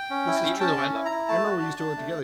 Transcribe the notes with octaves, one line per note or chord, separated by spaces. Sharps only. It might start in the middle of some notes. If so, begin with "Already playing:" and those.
Already playing: G5
C#4
E4
C#4
C#4 A5
C#4
E4
A#5
E4
A3 A5
F#4
D4
D4
A3